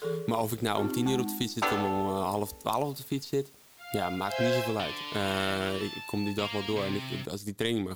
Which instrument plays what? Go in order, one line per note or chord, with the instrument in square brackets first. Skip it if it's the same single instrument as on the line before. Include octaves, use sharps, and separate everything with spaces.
[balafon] E3 G#4 A4
C4 D#4 F4 G4 A5
G#3 D#4 A5
[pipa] B3 D4 G4 A4
[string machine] F5
C5 E5 G#5 E6 G6
[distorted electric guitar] D3
E3
A5
A#3
C3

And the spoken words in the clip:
maar of ik nou om tien uur op de fiets zit, om om half twaalf op de fiets zit, ja, maakt niet zoveel uit. Eh, ik, ik kom die dag wel door en ik, als ik die training maar